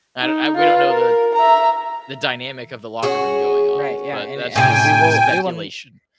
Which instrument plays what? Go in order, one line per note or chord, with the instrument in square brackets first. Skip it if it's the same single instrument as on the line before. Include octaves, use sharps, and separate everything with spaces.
[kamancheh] D#4
F4 B4
A#4
E5 A#5
[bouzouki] C#4 F#4 G#4
[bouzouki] A2 C3 [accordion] G5 G#5